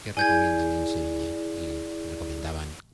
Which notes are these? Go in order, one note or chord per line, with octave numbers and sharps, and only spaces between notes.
E4 G#4 D5 G#5 G6 G#6